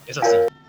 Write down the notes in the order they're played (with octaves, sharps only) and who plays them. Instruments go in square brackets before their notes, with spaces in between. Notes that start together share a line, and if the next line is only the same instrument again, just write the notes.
[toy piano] F4 A#4 C#5 F5 G#5